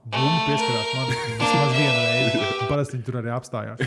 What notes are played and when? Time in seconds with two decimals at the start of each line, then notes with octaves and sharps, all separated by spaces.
0.12 A3
0.59 A#4
1.39 A#3 D4
1.73 B4 E5
2.39 G4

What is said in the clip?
bumba pieskarās man vismaz vienu reizi. Un parasti viņi tur arī apstājās.